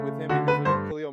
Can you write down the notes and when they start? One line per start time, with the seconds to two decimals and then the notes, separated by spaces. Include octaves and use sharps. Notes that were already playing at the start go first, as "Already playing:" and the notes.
Already playing: C#3 A3
0.29 D3 F#4
0.48 B4
0.65 G2 C5